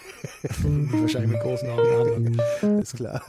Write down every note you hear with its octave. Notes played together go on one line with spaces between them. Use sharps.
D3
D#4
A2
D5
A#4
A#2
D5
G#3